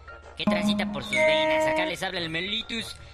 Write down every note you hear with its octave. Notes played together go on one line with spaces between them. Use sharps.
G#3
D#4 C7 C#7